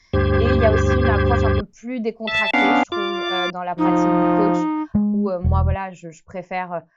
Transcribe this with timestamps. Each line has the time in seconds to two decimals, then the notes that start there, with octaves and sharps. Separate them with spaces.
0.13 D2 G2 G4 C5 G#6
2.27 E5 A5
2.54 B3 C#4 D4 F5
2.92 F4 D6
3.78 F3 D#4
4.95 G#3
5.44 E1